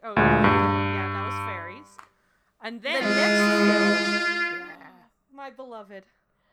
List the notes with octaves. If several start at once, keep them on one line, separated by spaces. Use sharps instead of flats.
D2 A#2 G#3
G2
G#3 E4 F4